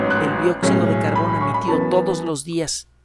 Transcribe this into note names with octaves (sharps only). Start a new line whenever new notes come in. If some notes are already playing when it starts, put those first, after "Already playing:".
Already playing: A1 G#2 F#3 B3
F#6
B1 A2 G#3 C#4
B5
C#6
B5
F#2 E3 B3 A5